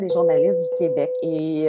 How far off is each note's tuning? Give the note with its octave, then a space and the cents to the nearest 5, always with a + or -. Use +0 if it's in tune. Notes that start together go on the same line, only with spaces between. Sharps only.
B4 +30
B4 +35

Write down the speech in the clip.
des journalistes du Québec. Et